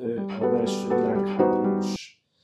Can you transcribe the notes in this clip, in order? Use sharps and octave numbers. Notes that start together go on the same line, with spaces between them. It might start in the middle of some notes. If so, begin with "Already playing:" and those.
G3
B3 F#4 A4
G3
B3 F#4 A4
G3
B3 D#4 F#4 C5
G3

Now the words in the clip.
az első világháborús